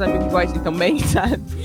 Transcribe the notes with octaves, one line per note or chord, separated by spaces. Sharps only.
G2 D#3 F#3 C4 D#5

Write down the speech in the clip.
amigos gostem também, sabe?